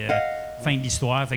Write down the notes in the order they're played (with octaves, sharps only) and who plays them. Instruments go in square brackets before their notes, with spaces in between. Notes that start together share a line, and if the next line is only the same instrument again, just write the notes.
[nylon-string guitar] D#5 F5 F#5